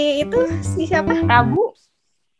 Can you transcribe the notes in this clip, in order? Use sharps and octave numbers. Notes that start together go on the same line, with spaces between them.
G3
E4
G2
G2
G2
G3
E4
G2
C3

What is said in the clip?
itu si siapa? Rabu.